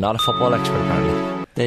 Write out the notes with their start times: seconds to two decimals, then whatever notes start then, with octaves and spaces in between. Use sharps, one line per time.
0.19 C#3 F#3 C#4 E4 A4 D#6
1.14 E3